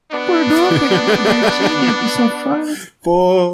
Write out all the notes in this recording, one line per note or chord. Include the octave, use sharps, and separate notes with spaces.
B3 D4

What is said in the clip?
Acordou, pegava a cobertinha, ia pro sofá, Pô.